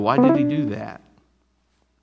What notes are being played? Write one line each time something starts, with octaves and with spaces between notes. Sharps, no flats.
B3
C4
E4
D4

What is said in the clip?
why did he do that?